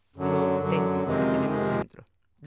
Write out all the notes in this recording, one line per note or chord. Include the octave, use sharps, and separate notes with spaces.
F#2 D3 F#3
F#2 D3 F#3
F2 C3 D#3 G#3
F2 C3 D#3 G#3